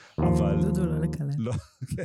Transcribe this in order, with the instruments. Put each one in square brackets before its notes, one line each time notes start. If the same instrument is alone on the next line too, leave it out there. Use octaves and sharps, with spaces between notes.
[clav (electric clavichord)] D#2 F3